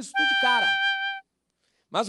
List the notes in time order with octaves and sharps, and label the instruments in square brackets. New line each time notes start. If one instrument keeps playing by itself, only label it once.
[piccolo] G5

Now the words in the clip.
isso tudo de cara. Mas